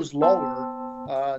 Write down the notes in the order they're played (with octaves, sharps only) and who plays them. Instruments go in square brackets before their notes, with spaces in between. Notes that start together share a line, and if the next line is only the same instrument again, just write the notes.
[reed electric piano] B3 C5 G5 A5 C6 E6